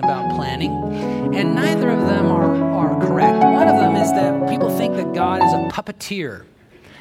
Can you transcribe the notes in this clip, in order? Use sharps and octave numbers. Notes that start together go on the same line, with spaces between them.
F#3 G#5
E2
E2
D3
G#3
B3
C#3
E3
G#3
B3
F#2
E3
C#4
E4
D3
F#3
A3 G#5
C#4 F#5
G#2 E5
E3 F#5
C#4 E5
C#3 D5
C#3 C#5
F#3 C#5
B3 D5
E4
F#2 F#5
E3 A5